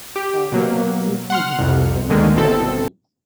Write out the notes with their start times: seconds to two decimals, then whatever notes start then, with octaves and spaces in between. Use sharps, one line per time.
0.16 G4
0.52 B2 F#3 A#3
1.30 F#5 C6 F6
1.59 C2 F2
2.09 D2 B2 D3 D#3 G#3 A#3
2.36 G1 B2 C4 E4 A4